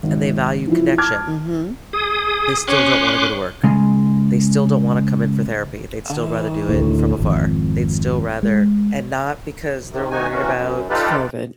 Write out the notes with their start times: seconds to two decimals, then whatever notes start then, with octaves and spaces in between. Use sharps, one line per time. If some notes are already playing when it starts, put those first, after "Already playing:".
0.03 G#1
0.67 E3 F3 E4
0.98 A5 D6 F6 G#6
1.93 G#4 D#6
2.67 C#4 C6 D6 F#6
3.64 C#3 G#3
6.69 D2 A2
7.20 G#1 F2
8.43 G#3
9.91 C3 D#3
10.11 D2 D#3 D#4 F#4 G#5
10.32 D#3 E3 C#4 F#4
10.55 F#2
10.90 D#4 F4 G4 A4 B4 D5